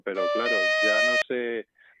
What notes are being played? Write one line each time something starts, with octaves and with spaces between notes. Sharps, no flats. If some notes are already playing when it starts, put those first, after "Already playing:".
D5
D#5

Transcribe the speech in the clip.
pero claro, ya no sé